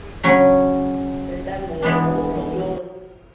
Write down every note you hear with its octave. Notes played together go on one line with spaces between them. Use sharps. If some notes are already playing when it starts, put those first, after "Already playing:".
C#3 F#3 C#4
E3 G#3 B3 D4